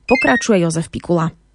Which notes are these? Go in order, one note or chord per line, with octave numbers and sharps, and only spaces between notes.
D#7
C7
E7
A#6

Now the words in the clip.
Pokračuje Jozef Pikula.